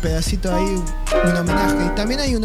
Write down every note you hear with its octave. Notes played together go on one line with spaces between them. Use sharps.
D#4
F4 F#4 C5 D5 D#5
D#3 G3 A#3 B3 D4